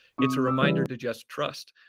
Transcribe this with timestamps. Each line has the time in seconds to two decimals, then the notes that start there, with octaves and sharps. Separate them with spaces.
0.18 C3 C#6 D#6
0.47 D6 E6
0.61 E3 G3